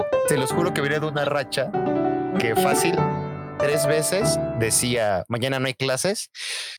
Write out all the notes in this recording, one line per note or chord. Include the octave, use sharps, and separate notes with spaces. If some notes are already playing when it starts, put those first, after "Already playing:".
D5
C5
B4
A4
A1 G2 D3 G4
C2 C3 F#3 F#4
D4
E4
F#4
G4
F#4
A4
G4
G1 F#2 D3 F#3 A4
D5
E5
D5
D2 C3 E3 E5